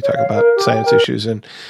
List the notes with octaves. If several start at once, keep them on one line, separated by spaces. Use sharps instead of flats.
C#5
F5
A#4
G4
G5
A#4